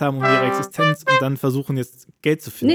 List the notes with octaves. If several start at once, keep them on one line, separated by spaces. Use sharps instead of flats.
G3 C4 G4 E5
D5
C5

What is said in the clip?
haben um ihre Existenz und dann versuchen jetzt Geld zu finden.